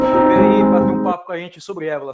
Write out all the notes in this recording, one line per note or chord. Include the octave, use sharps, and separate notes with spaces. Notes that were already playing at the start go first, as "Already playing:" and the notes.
Already playing: C4 D#4
C4 D#4
G#3 C4
G#3 C4
G#3 C4